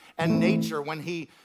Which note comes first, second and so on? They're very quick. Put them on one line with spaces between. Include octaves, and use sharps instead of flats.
E3 E4 A3 C4